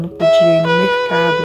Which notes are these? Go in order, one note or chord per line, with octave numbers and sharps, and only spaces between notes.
E5
B4
B4